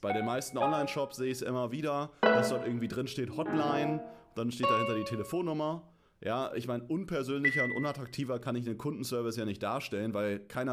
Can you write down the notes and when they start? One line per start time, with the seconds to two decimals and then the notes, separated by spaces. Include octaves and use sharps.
0.10 F#5
0.61 C#5 G#5 D#6
2.23 A3 A4 B4 E5 B6
2.96 G#4
3.23 D#4
3.46 A#2 D#3 G#3
3.67 E3 A#3 E5 F5
4.63 C#5
7.45 B6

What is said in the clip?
Bei den meisten Online-Shops sehe ich es immer wieder, dass dort irgendwie drin steht Hotline, dann steht dahinter die Telefonnummer. Ja, ich meine, unpersönlicher und unattraktiver kann ich einen Kundenservice ja nicht darstellen, weil keiner